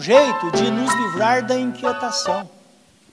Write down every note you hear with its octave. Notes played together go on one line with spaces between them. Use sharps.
C5 A5 B5 C6 E6 A6
C3 G3 A3 G4
B5 C6 E6 A#6
B2 F#6
C#5 A5 D#6 F#6
D5 F#5 A5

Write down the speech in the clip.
jeito de nos livrar da inquietação.